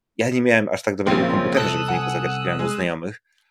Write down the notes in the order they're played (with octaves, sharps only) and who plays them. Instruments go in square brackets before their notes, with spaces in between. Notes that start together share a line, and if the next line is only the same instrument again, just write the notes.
[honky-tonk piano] A#1 [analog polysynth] C#3 C4 [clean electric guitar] F3 A#3 F4
[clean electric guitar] C2 A4 [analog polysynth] D#6 E6 F#6
[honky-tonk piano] F#5 G#5
G#3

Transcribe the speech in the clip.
ja nie miałem aż tak dobrego komputera, żeby w niego zagrać, grałem u znajomych,